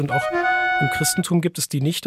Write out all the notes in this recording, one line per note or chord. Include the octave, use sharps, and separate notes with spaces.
F#5
D#5
F4
F#5